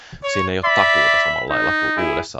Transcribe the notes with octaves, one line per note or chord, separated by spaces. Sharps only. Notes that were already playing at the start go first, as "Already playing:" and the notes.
C#5
D5 E5 B5
D#4
E4 G#4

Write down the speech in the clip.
siinä ei ole takuuta samalla lailla kuin uudessa